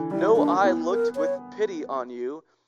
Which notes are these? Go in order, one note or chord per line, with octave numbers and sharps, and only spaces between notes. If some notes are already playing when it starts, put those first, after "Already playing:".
Already playing: D3 E3
G3 E4
A#3 D4
B3 E4
A#4
C#5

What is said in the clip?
No eye looked with pity on you